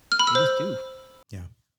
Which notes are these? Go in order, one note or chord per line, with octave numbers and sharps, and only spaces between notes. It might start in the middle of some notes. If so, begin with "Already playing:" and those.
F6
B5
E6
C5